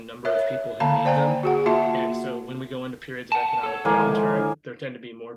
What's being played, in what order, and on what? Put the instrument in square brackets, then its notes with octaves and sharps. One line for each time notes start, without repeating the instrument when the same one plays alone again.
[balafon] A#4 C#5 E5
D3 A#3 F5 A5 A#5
C5 D5 G5 G#5 A#5
F#4 G#4 F#5
A#3 F4 F#4 E5 A5
[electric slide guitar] F#5 A5
A4 C#5
[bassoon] A2 [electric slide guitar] D#3 F3 G#3 [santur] A#3 G#5